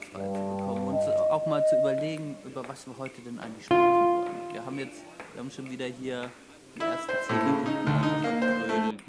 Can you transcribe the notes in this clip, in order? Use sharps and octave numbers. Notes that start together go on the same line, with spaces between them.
G2
D#5
F4
E4
C5
A2
C#3
D#4
D2
D#4
A#3
C5
A3